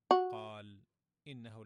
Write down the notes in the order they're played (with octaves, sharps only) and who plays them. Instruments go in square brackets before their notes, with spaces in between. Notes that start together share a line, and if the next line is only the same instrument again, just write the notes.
[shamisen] F#4